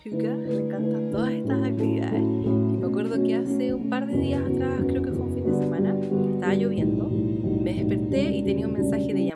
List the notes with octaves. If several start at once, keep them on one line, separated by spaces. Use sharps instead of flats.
D3 A3 E4 B4
D3 A3 E4 B4
D3 A3 E4 B4
D3 A3 E4 B4
A2 F#3 C#4 E4 A4
A2 F#3 C#4 E4 A4
A2 F#3 C#4 E4 A4
A2 F#3 C#4 E4 A4
B2 F#3 A3 C#4
B2 F#3 A3 C#4
B2 F#3 A3 C#4
B2 F#3 A3 C#4
F#1 E2 C#3 F#3 B3
F#1 E2 C#3 F#3 B3
F#1 E2 C#3 F#3 B3
F#1 E2 C#3 F#3 B3
G2 D3 G3 B3 F#4
G2 D3 G3 B3 F#4
G2 D3 G3 B3 F#4
G2 D3 G3 B3 F#4
B1 A2 E3 G3
B1 A2 E3 G3
B1 A2 E3 G3
B1 A2 E3 G3
E1 D2 C#3 G3 D4
E1 D2 C#3 G3 D4
E1 D2 C#3 G3 D4
C#3 G3 D4